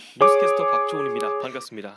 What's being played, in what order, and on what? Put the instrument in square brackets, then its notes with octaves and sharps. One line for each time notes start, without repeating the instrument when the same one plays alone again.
[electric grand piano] G#4 C#5 D6